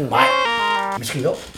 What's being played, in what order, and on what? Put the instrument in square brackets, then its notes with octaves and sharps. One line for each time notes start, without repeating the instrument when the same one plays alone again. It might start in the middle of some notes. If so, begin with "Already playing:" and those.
[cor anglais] C4 [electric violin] C5
[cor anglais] C#4
[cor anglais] A#3 [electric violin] A#4
[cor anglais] G#3
G3